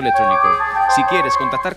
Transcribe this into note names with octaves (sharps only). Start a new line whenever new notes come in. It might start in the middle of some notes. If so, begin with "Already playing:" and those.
G5
C#5
D6
G#4
A5
G5
C5
C#5
C#6
C6
C6